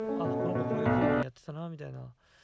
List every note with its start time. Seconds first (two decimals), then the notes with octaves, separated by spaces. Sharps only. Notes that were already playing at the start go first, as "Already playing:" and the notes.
Already playing: A3
0.09 C#4
0.25 B2
0.39 B2
0.55 B2
0.70 A3
0.86 B1
1.01 D4